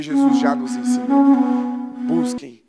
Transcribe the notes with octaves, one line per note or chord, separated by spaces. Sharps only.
C#4
B3
B3
B3
C#4
C#4
B3
B3